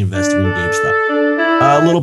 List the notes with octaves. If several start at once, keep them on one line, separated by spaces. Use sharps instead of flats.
D4
A4
D4
E4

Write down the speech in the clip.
investing in GameStop. A little